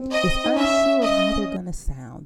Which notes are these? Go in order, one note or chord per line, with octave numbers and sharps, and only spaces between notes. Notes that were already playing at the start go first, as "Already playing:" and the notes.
Already playing: C4
D#5
D#4
C#4 E5
D#5